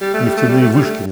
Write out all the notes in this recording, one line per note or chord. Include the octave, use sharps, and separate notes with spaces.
G3
A3
G3
A3
G3
A3
G3
A3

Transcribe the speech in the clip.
нефтяные вышки, не